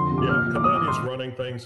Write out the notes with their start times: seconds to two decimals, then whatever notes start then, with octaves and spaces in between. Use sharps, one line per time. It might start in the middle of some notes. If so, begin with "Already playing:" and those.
Already playing: F2 D3 C6
0.11 C3
0.18 D6
0.29 A#2 F6
0.46 F3
0.56 D6
0.64 G#2 D#6
0.76 D6
0.81 D#3
0.88 C6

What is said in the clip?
Yeah, Khomeini is running things.